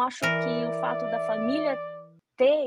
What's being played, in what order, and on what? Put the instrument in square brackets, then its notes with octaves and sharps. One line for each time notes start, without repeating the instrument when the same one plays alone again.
[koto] E3 A#4 [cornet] D5 [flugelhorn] E5